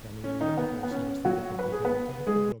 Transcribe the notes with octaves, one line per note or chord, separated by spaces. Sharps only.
C#4
D#3 D#4
B3
B3
C#4
F#3 F#4
B4
G#4
B3 B4
G#3 G#4